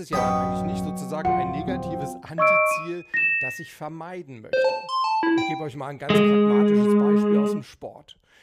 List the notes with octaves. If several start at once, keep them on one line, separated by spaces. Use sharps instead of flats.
A1 F#2 B2 F#3 G5 B5 D#6
D1 E2 F3 F4 F#5
C4
D#5 C#6 E6 D7
D#7
A#6 E7
C5
A5
C6
A5
E4
G5
G#3